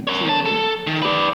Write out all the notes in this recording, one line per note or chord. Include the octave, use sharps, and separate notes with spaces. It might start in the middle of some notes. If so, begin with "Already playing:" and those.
A#4 C#5
E2 A5
A4
D#3
B4 D5